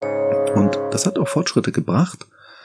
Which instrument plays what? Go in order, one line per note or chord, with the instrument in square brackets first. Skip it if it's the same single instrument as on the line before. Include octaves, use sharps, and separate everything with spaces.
[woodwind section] G#2 C#3 [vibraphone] C#5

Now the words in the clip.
Und das hat auch Fortschritte gebracht.